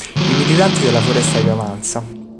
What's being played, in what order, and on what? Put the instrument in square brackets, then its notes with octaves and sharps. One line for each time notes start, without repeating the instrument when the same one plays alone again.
[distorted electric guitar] D#2 F#3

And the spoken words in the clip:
i militanti della Foresta che avanza